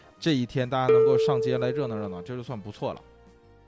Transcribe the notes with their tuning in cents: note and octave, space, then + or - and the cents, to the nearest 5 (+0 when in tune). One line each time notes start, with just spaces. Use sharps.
A4 +15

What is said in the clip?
这一天大家能够上街来热闹热闹，这就算不错了。